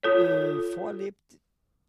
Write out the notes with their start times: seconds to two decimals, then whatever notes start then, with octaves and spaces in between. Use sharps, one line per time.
0.03 F4 A4 C#5